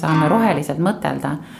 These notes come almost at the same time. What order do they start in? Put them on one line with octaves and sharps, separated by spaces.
D#3 F#2 A#2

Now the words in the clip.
saame roheliselt mõtelda.